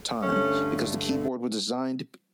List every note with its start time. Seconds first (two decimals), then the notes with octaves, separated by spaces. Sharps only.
0.22 G2 D3 A3 C#4